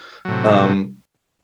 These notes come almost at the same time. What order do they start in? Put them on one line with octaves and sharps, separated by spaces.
F#3 A2 C3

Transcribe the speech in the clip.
Um,